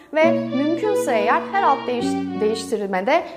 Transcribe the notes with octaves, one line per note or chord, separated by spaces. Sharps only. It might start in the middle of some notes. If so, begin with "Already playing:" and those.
B2 A#3 E4 C#5
D5
B4
B4
A#4
G2 F#3 C#4 G4
F#4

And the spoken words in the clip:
ve mümkünse eğer her alt değiş, değiştirmede